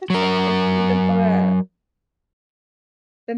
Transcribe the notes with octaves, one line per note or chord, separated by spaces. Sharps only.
F#3 A#4